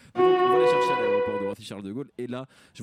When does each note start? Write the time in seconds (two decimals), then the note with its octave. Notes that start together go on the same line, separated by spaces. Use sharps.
0.17 F#4
0.55 B4